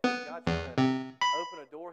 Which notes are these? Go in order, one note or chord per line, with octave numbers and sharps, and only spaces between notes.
B3
E2
C3
B5